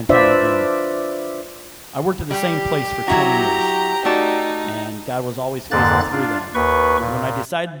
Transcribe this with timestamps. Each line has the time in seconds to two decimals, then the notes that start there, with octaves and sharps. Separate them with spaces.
0.09 D4 F4 B4 C5 D5 E5
2.31 G3 G4
3.08 F#3 E4 F#4 A#5
4.05 A3 D#4 F#4 D5
5.71 F2 G#2 D3 A#3 F#6 A6
6.12 D4 F4
6.54 D#2 B4 C#6
7.00 A#2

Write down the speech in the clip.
and time again. I worked at the same place for 20 years, and God was always faithful through that. When I decided